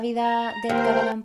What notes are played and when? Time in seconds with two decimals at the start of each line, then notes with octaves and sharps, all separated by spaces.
0.18 A#5
0.69 D#2 A#4 C5 G5